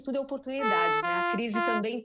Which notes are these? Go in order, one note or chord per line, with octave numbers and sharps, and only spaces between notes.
A4
F4
F4